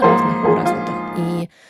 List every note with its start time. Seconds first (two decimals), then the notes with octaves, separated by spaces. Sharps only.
0.02 G#2 F3 A#3 C5
0.44 G#2 F3 A#3 G#4
0.65 F4